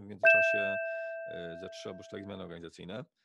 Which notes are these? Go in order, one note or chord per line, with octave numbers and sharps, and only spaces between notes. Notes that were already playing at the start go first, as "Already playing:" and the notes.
E5 G6 E7